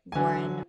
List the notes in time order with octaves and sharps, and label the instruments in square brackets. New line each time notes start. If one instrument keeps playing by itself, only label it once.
[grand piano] D3 F#3 G#5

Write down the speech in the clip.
Lauren